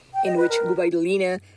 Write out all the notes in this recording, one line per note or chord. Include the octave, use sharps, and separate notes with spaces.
G5
D#5
B4
A#4